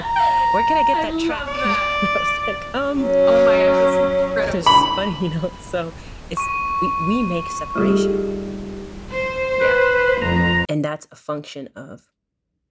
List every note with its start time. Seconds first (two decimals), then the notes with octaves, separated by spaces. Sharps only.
0.04 A#5
1.48 D5
2.97 F#3 C#4
4.66 B5
6.37 C#6 D#7
7.76 G3 A3 D#4 F4 G#4 A4
9.11 C5
9.60 B4
10.21 F2 A#5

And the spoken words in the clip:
Where can I get I that love track? that. And I was like, um, Oh my gosh, that's incredible. it's funny, you know. So it's we we make separation, yeah. and that's a function of,